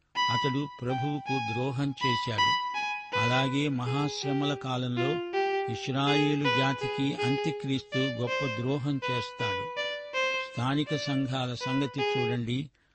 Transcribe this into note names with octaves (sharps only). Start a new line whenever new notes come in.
B5
G5
G#5
B5
B5
G#5
B4
G#4
G4
F4
G4
G#4
B4
G#4
G#4
D5
C5
B4
B4
D5
C5
D5
B4
G#4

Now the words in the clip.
అతడు ప్రభువుకు ద్రోహం చేశాడు. అలాగే మహాశ్రమల కాలంలో ఇస్రాయేలు జాతికి అంత్యక్రీస్తు గొప్ప ద్రోహం చేస్తాడు. స్థానిక సంఘాల సంగతి చూడండి.